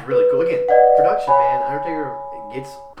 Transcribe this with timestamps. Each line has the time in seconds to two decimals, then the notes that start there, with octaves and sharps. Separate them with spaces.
0.11 B4
0.69 B4 D5 D#5 F#5
1.28 C#5 G#5 B5